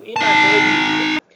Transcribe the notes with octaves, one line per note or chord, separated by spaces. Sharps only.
D#4 A5